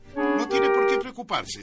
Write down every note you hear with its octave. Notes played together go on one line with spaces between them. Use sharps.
B3 C#4 D4 G#4 C#5
G4 A#4